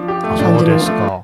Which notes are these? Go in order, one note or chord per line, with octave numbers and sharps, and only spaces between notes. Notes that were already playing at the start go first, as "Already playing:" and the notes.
Already playing: F3 D4
G4
A3
D4
F3
F4
A3